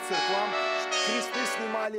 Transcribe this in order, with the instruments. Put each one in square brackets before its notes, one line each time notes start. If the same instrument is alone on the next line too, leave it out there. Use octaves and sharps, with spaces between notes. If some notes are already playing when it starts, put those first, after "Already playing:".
Already playing: [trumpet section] A#3 D4 F#4
F#5 G#5
D5 E5
C#5 D#5
A3 D4 G4 B4 C#5